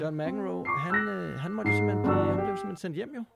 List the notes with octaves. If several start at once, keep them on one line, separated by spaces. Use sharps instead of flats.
C4
C#6 D6 C7
E6 F#6 A#6
G#2 C7
G1 D4 F#4 E6
G4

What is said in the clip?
John McEnroe, han, øh, han måtte jo simpelthen blive, han blev simpelthen sendt hjem jo.